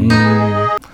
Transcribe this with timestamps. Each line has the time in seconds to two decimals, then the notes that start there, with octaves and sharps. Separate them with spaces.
0.09 B3 D#4
0.24 G#4
0.40 D#5
0.55 G#4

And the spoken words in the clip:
음,